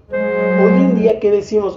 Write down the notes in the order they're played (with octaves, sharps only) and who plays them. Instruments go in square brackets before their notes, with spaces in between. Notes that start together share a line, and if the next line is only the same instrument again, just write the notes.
[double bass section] F#3 G#3 [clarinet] C5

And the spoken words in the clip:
Hoy en día, ¿qué decimos?